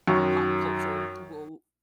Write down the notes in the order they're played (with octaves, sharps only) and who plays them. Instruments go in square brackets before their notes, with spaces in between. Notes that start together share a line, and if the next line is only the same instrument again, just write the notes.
[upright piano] F#2 D#3 F#3 C#6